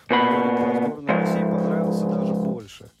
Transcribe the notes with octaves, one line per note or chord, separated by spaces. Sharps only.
A#2 B3 B5
G#2 F3